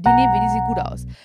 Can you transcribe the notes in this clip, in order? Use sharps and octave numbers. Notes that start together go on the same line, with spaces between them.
B1 F#5 A#5